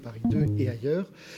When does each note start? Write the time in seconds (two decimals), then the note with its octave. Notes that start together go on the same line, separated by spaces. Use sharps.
0.24 A#3
0.30 A2
0.35 G#3
0.40 D3
0.46 G#2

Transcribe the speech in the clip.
Paris 2 et ailleurs